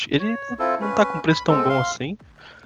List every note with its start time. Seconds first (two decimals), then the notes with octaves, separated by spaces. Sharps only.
0.19 C#5
0.59 C4 E4 F4 A4
0.81 C#4 B4
1.29 B5
1.48 G#3 C4 A4
1.69 F5 C6